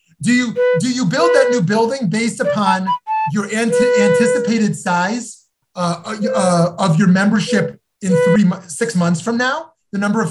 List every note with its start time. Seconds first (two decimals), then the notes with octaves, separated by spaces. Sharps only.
0.57 B4
1.19 B4
2.45 D5
2.66 A5
2.87 B5
3.08 A5
3.70 B4
6.22 C5
7.48 B4
8.10 B4